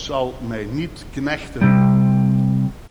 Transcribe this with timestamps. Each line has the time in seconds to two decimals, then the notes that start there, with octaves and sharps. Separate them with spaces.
1.61 C3 G3